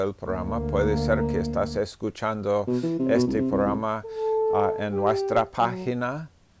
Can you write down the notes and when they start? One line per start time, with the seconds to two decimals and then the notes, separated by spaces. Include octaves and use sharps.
0.22 D2 A#3
2.67 B2
2.83 E3
2.99 C3
3.15 B2
3.27 C2
3.38 C3
3.52 C2
3.65 C2
4.05 A4
4.91 G4
5.58 F#3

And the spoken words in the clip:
el programa. Puede ser que estás escuchando este programa ah, en nuestra página